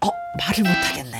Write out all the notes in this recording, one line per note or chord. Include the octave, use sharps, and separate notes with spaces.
F5
F2 E4 E5 G5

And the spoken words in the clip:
어, 말을 못 하겠네.